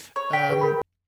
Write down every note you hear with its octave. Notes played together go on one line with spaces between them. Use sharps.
C#5
G5 B6
G#4 B4
A#4 B5